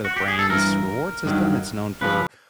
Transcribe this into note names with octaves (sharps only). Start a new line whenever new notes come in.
F#4
G4
G#4
A4
G2 E3 A#4
G2 D#3 F#3
C#2 C#3 F3 B4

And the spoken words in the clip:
of the brain's reward system. It's known for,